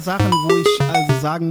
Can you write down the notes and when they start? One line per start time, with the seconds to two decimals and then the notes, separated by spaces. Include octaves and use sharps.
0.20 G#2
0.32 B5
0.49 G4
0.66 G#4
0.80 C#3
0.95 F#5
1.09 C3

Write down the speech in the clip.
Sachen, wo ich also sagen